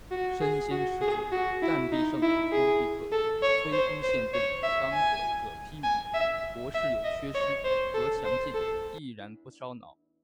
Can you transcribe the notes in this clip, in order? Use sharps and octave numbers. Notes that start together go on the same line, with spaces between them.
F#4
G#4
F#4
G#4
F#4
E4
D#4
E4
G#4
A4
C#5
C5
C5
C#5
E5
G#5
G#5
E5
E5
D#5
C#5
C5
A4
C5
A4